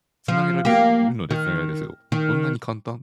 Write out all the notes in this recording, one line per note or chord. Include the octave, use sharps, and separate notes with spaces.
F3
A#3 G4
D#3
D#3